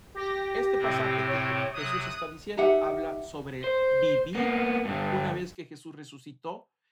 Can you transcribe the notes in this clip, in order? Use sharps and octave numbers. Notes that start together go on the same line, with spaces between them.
G4 A#6
A2 C3 C4
C#5
C3 F#3 D#6 F#6
D#4 G4 E5 F#5
C5
A#3 B3
G2 D3